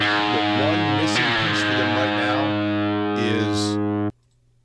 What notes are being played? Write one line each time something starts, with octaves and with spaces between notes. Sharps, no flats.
G#2
B2
A#2
A2
G#2